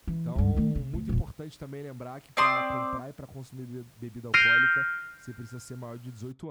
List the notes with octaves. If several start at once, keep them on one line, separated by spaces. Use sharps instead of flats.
E3
C#2 G2
D#3 A3
C3
D2
E1 A#1
C4 D5 C6 D#6
F6 G6 A#6 C7 D7 D#7